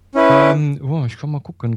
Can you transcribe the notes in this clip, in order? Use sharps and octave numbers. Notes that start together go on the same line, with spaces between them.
C#4 E4 B4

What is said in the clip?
Ähm, oh, ich kann mal gucken.